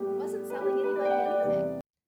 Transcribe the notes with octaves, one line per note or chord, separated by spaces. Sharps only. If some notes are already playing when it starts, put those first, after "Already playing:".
Already playing: A2 G3 B3 G4
B4
G4
B4
D5
G5
F#5
D5
E2 C3 G3 B3 D5